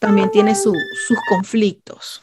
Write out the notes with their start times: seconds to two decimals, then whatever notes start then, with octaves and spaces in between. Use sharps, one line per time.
0.05 A4
0.36 G4
0.74 A6
1.23 A#5